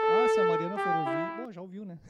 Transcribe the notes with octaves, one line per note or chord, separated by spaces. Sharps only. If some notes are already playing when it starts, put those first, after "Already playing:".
Already playing: A4
G4
E4